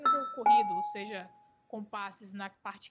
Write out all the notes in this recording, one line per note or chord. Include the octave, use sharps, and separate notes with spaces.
E6
G#5